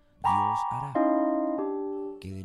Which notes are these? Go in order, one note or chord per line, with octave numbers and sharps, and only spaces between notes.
G5 G#5 A#5 B5 C#6 D6
C#4 D#4 E4 D#5 F5 C6
D4 G4 D6